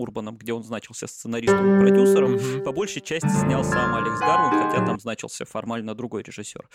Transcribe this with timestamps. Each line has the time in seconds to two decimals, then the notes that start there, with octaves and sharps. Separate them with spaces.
1.47 G3
3.22 D3 G3 A3 A#3
3.34 A#1 F#2
3.72 C6 D6 E6 F6 G#6 A6
4.21 B4 F#5 G#5 C6 F#6
4.51 A#3 D#4 G4 G#4
4.75 A#2 F#3 E7